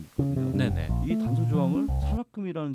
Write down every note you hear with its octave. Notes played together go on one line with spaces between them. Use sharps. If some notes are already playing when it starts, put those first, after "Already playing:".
C#3
C3
G2
F1
A#1
A3
A#2
F3
C#4
C2
C#2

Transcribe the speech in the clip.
있거든요. 네네. 이 단서 조항을 산학금이라는